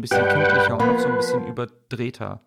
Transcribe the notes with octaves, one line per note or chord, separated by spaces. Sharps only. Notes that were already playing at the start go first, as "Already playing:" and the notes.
G2 G#3 G4 B4 F#5 G5
F3 A#3 B3 B4